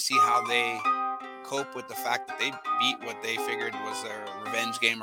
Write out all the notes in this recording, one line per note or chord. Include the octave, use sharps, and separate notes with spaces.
B3 D4 F4 G#4 D#6
D6
C6
B3 D4 F4 G#4 D6
D6
C4 G4 D#6
C4 G4
C4 G4 F6
C4 G4
B3 D#4 G4 G6
F6
F6
B3 D#4 G4 D#6
C4 D#4 G#4
C4 D#4 G#4 G#5
F5
C4 D#4 G4 C5
B4
C4 D#4 G4
D5
C4 G4 D#5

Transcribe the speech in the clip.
see how they cope with the fact that they beat what they figured was their revenge game